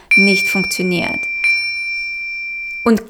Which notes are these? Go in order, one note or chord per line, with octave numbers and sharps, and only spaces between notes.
D7
D7